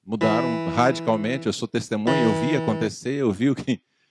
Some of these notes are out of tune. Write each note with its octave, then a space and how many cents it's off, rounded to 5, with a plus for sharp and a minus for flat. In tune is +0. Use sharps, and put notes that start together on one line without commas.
E3 +0
E3 -35